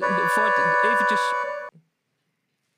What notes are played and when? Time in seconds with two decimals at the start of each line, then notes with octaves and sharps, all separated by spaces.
0.02 B4 C#5 D5